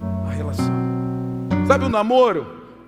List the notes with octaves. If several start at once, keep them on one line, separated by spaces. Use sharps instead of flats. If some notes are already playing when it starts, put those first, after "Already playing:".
Already playing: F#2 F#3 A3
B2 F#3 C4
F#2 F#3 B3 D4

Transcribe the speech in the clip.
a relação. Sabe o namoro?